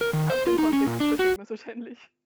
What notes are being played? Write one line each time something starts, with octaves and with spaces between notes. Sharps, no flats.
A#4
D#3
C5
F4
D#4
C#4
A#2
D4
F#4